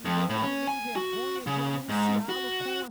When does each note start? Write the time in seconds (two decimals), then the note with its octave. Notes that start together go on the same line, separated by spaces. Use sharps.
0.05 F2
0.29 A2
0.43 C#4
0.67 G#5
0.96 F#4
1.47 C#3
1.89 G#2
2.29 F#4